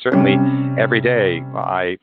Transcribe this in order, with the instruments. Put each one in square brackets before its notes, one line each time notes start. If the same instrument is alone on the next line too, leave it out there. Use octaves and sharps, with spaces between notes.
[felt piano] C3 G3 C#4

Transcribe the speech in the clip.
certainly, every day I